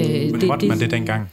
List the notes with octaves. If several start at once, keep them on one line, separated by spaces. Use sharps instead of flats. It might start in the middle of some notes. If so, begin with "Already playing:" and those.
Already playing: A#2 A3
E3
E3